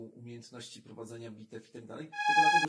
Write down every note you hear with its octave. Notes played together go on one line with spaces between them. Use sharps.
G#5